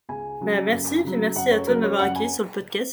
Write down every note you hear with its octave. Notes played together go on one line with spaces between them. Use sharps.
C#2 G#5
C#3 F#3
F#2
C#3 F#3
F#2 F#5
C#5
C#3 F#3 A#4
C#5
F#2 F#5
G#5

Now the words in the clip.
Bah, merci, puis merci à toi de m'avoir accueilli sur le podcast.